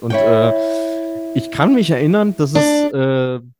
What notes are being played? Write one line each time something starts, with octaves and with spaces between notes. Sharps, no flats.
E4 C#5 G5
D4